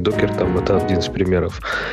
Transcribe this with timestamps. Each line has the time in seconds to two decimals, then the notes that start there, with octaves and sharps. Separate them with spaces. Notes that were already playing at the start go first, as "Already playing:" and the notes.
0.12 G#2 F#3 D#4
0.43 D#2 C#3 F#3
0.74 B2 G#3 B3 D#4 F#4